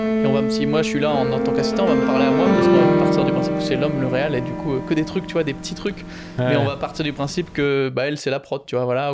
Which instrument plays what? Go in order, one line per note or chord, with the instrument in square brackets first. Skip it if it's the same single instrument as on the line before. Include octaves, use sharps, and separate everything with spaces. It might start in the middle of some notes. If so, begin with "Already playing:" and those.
Already playing: [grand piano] A3
A#3
C4
C4
A#3
A3
A#3
C4
A#3
C4
A3
G3
F3
G3
D#3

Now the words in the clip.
Et on va me, si moi je suis là en, en tant qu'assistant, on va me parler à moi parce qu'on va partir du principe que c'est l'homme le réel et du coup euh, que des trucs, tu vois, des petits trucs. Mais on va partir du principe que bah elle c'est la prod, tu vois, voilà,